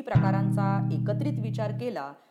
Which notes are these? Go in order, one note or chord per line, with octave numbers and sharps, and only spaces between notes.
B2 D#3 G3